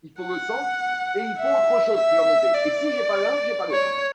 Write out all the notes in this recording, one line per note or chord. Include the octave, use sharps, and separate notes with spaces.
F#5
E5
E5
D5
C#5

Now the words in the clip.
Il faut le sang et il faut autre chose qui va monter. Et si je n'ai pas l'un, je n'ai pas l'autre.